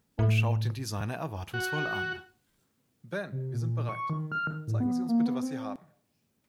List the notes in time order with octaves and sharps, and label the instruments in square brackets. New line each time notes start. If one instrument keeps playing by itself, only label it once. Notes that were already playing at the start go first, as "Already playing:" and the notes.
[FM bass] A2
[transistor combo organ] F#4
[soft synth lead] C3
A#2
C#6
D#3
F6
D#3
A2
B3
A#3
B3
C4